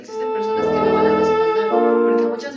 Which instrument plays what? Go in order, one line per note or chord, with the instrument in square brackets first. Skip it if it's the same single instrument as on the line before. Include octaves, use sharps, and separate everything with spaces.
[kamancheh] A4
[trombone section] E2 G#2
A#3 D4 F4